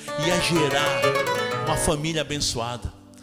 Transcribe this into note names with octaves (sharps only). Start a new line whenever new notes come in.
D4
F#3
D4
A3
C#3 E4
F#3
E4
C#4
C#3 D4
C#5
F#3
B4
B3 A4
B2
F#3